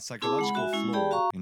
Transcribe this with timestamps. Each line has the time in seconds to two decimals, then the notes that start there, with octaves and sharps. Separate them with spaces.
0.22 C4 E4 G#4 A5 D6
0.39 G#3 F#5 B5
0.55 F#4 E5 G#5
0.73 G#3 C#4 E4
0.93 G4 G#4 D5 G5 A5 B5
1.11 F#4 F5 A#5 C#6